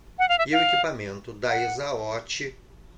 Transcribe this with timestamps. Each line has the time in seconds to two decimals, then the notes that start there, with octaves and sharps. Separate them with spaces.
0.19 F#5
0.29 F5
0.38 E5
0.53 F5
1.49 F#5